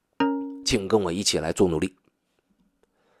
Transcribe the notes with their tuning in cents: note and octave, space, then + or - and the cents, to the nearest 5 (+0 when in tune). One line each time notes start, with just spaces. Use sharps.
C#4 +0 A#4 +0 A#5 +0